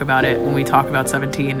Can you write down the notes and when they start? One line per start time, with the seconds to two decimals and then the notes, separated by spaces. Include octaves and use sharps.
0.21 C4 F4 A#4 D#5